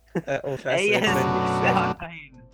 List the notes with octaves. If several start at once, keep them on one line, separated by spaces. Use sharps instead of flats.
F#2 B2 F#3 A3 C#4 D4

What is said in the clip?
Äh, oh, scheiße, Ey, jetzt werden die gefleckt. Ja, nein.